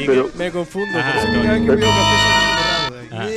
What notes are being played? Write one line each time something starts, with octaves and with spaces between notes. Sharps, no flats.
A5
D#2 G#2 A4
G#1 E4 D#5 A#5 D6 F#6
A4